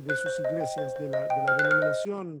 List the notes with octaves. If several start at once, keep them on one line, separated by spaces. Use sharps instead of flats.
C5 F#6
C5
D#5
G5
C5
C5
D#5
G5
C5 F6
F#6
C5
F6
D#5